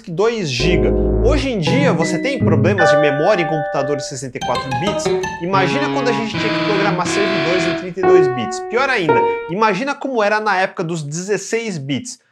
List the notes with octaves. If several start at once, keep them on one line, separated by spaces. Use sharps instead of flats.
A1 G#2 F#4
C3 D#3 F3 B4 G#5
F#3 D#4 B6
G#2 B2 G#3
D5 G5 F#6 A6
G5
C5
G#5
D#4
F#3
A5
C#3
E3 D#4
E4 F#4
F#4
A#4